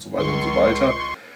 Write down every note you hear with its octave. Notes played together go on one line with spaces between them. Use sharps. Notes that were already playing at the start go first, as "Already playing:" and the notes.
C#2 D3 G#4 C6 C#6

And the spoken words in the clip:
so weiter und so weiter.